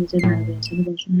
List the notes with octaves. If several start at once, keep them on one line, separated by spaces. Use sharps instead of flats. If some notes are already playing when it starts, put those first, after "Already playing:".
A2 C7
E7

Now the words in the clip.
حوزه منابع انسانی باشون